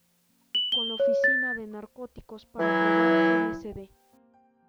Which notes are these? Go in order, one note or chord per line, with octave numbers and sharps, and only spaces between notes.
F#7
G7
C#5
A6
E3 F#3 E4